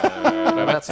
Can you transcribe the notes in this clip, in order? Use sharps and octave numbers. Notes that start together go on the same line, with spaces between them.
E4